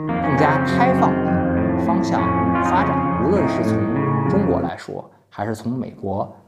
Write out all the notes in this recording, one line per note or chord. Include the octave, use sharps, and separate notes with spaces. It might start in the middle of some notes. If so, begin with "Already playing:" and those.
Already playing: D#3
F2 A#3
C#4
C#3 C4
F#2
D#3
F2
A2
A2
F2 C#4
F2
F4
D#4
C#3 C#4
F2
A2 D#4
A2
C#3
F2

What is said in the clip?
更加开放的方向。发展，无论是从中国来说，还是从美国